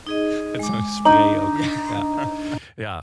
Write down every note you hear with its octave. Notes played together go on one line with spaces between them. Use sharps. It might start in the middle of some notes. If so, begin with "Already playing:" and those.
D#4 G#4 D#5
G#3 D6
D4 D#4